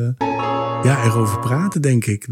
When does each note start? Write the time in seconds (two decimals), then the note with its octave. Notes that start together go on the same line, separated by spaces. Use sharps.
0.21 A#2 C#4 A4 G#5 A#5
0.39 G#4 C#5 C#6 E6 F7
0.95 B5 C#6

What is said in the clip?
ja, erover praten, denk ik.